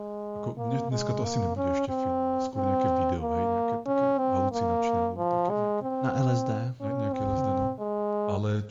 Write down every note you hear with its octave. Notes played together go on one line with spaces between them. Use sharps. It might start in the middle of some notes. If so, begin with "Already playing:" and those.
Already playing: G#3
A#3
G#3
A#3
C#4
C4
C4
A#3
C#4
C4
A#3
F3
G#3
C4
C#4
C4
G#3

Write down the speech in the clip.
Ako, dneska to asi nebude ešte film, ale skôr nejaké video, hej, nejaké také halucinačné, alebo také nejaké... Na LSD. Na, nejaké LSD, no. Ale